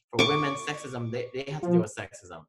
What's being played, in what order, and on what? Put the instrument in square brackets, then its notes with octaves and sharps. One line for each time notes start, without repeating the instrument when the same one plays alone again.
[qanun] C#6 D6
[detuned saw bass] F3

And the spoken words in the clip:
For women, sexism they, they have to deal with sexism.